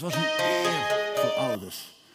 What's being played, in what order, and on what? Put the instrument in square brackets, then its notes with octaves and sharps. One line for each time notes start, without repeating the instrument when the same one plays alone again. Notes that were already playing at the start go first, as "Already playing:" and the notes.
[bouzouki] D#4 [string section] D#5
[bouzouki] F3
[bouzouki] G#4 [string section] D#5
[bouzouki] G#3
[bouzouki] D#4 [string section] D5